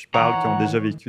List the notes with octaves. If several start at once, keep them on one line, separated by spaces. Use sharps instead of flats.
D#3 E3 C#5 F#5 A#5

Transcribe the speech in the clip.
je parle qui ont déjà vécu